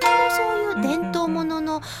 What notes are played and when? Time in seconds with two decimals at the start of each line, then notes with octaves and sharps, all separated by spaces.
0.02 F4 A#4 F5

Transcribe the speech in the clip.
のそういう伝統ものの